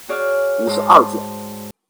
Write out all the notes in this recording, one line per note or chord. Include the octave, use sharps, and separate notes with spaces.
F#4 G#4 C#5 D5 F6
G#2 C5 A5